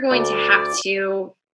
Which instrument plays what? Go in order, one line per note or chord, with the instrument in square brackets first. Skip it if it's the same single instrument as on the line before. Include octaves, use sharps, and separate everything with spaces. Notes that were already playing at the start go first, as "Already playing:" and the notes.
[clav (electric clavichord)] D2 [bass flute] A4 [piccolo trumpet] D5